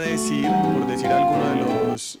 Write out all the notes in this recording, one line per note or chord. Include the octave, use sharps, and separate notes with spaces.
A3 F#4
E3 G3 C#4 D#4 F#5
B3 C#4 G4 F#5
F4 F5 G5
A#2 A3 B3 C#4 D#4 F#4
A4 E5 G5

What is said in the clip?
decir, por decir alguno de los